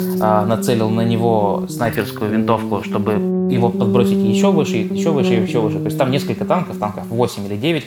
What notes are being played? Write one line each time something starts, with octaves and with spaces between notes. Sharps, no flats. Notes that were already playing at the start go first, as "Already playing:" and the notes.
Already playing: F#3
G3
F#3
F#3
D#3
C3
A2
A2
G3
F#3
G3
F#3
G3
F#3
D#3
F#3
G3
F#3
F#3